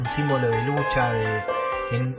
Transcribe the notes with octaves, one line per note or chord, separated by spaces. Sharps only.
D4 G#5
D4
G#4
G#4 C5
D4
F4
C5 D5
G4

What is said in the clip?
un símbolo de lucha, de en,